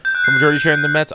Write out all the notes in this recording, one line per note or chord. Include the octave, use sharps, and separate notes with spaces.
G6
F#6
C7